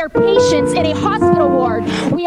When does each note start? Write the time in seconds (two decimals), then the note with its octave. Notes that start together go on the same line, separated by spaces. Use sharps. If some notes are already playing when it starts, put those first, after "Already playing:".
0.15 E3 A3 A#4
0.36 G2 B4
0.57 D3 F3 A#3
0.79 G2
1.00 D3 F3 A#3
1.21 G2 F4
1.43 D#3 F#3 A3
1.65 G2
1.86 D#3 F#3 A3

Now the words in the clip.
are patients in a hospital ward. We